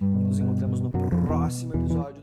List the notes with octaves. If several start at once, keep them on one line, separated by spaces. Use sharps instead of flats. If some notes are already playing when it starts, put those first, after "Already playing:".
Already playing: G2 G3
B2
B2
B2
F#2 B2 F#3
F2 F3
B2
E2 E3
B2
E2 B2 E3
E3